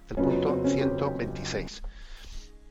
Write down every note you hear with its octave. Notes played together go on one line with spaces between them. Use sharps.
F#1 F2 C#3 F#3 B3 C#4
C4
C#4
G4